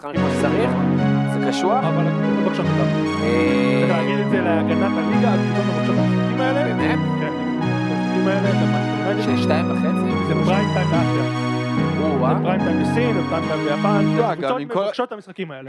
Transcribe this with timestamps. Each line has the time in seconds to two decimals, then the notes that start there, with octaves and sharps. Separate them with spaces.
0.15 F#2 C#3 F#3 B3 D#4 C#5
0.97 C#3 G#3 C#4 F#5
1.39 F#5
1.81 D#3 G#3 C#4 C#5
2.23 B4
2.63 F#2 D#3 G#3 D#4 D#5
3.06 C#6
3.46 C#3 G#3 C#4 C#6
3.88 B5
4.30 G#2 G#3 B3 D#4
4.70 C#6
5.12 B2 G#3 B3 G#5
5.54 D#5
5.95 B2 F#3 D#4
6.37 F#5
6.78 F#2 D#3 B3 D#4 B5
7.61 B2 F#3 D#4 G#5
8.03 G#5
8.44 B2 G#3 D#4 F#5
9.26 G#2 F#3 B3 D#6
10.09 F#2 D#3 G#3 C#6
10.51 B5
10.92 B2 B3 D#4 C#6
11.34 C#6
11.76 F#2 D#3 G#3 B3
12.59 F#2 C#3 B3 D#4 G#5
13.00 C#6
13.41 D#3 G#3 D#4 C#6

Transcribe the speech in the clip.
לשחק כמו שצריך, ממש. זה קשוח. אבל הקבוצות מבקשות אותם. אה, צריך להגיד את זה להגנת הליגה, הקבוצות מבקשות את המשחקים האלה. באמת? כן, ליברפול מבקשים את המשחקים האלה, גם מנצ'סטר יונייטד. של שתיים וחצי? כי זה כאילו, prime time באסיה. זה אה? פריים טיים בסין ופריים טיים ביפן. לא, גם הקבוצות עם כל- מבקשות את המשחקים האלה.